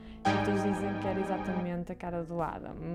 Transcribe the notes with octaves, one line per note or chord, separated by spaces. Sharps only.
G#2 G3 D#4 G5 G#5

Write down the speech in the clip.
e todos dizem que era exatamente a cara do Adam.